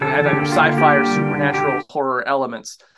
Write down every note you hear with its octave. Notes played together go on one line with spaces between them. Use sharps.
D3 A4
D3
G4
A#3
F4
D3
A#3 G4
G3
D3
D3
D3 G4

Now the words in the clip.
they had either sci-fi or supernatural horror elements